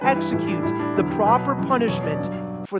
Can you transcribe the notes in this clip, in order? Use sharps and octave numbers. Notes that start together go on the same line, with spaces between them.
G2 E3 G3 B4
E4
A2 E3 G3 E4
D4
A2 G3 E4
D4
E2 D3 F#3 E4
G4
B2 F#3 B4
F#2 E3 G3
E2 B2 F#3 C#5
D5
G2 F#3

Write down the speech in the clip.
execute the proper punishment for